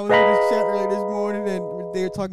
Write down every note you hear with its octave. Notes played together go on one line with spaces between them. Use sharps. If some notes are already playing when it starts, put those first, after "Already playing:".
G#4 B4 D#5 F5 A#5 B5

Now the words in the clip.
was in his chat earlier this morning and they were talking